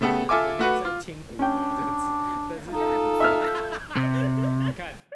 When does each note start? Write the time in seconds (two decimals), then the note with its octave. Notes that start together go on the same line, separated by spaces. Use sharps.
0.01 C#3 A3 B3 G4 A4
0.29 F4 A4 E5 G#5 D6
0.59 A3 F#4 B4
0.85 F4
1.39 C#4 D4 G5
2.71 D#4 F4 A4
3.20 E5 E6 F6
3.97 C3